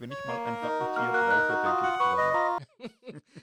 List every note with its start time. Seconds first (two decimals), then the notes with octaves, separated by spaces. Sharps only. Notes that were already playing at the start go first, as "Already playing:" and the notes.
0.10 C#5
0.28 A#3
0.46 A#4
0.62 D#4
0.80 F#4
0.96 A#3 F6
1.13 A#4 F#6
1.30 D#4 F#6
1.49 F#4
1.65 F4 D#6
1.83 F#5
2.00 B4 C#6
2.18 D#5
2.34 F4 A#5